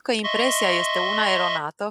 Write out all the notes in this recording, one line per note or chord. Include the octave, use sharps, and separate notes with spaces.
D#5 E5 C6 C#6